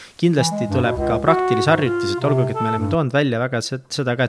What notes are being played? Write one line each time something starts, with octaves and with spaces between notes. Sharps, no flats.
E3
G#3
G2
B2
C#2
F#4
G#2
F4
C3
A4
G2